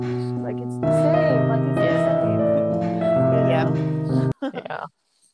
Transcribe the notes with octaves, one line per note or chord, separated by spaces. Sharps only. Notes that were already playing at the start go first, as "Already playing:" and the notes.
Already playing: B2
B2
D#3 E5
D#5
C3
E3 D#5
E5
D#5
A2
D5
F3
E5
C3
D#5
D#3
C3